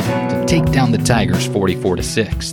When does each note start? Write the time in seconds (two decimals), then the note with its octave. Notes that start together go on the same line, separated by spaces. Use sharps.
0.05 B2 F#3
0.57 D#3
1.12 C3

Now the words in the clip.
to take down the Tigers 44 to 6.